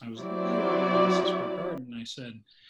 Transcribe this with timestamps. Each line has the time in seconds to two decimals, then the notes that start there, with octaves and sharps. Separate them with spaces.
0.19 F#3 C4 E4 G4 D5